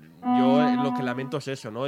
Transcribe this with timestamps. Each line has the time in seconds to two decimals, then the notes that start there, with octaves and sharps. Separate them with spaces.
0.25 B3